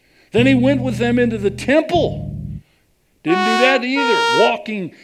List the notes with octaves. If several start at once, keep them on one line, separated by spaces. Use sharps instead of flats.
D#1 B2 G#3
A1 D2 G2
F#4
A#4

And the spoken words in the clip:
Then he went with them into the temple. Didn't do that either, walking